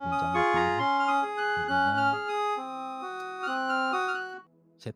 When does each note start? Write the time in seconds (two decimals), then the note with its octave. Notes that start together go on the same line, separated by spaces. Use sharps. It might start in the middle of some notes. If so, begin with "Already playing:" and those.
Already playing: C#4
0.12 D#6
0.34 F4 G#4 C#6
0.56 A#5
0.79 C#4 C6
0.99 F6
1.08 D#6
1.23 G#4
1.38 F#6
1.68 C#4 F#6
1.97 F6
2.13 G#4
2.28 D#6
2.57 C4
3.02 F#4
3.43 F6
3.47 C4 F#6
3.69 F6
3.92 F#4 D#6
4.08 F6
4.14 F#6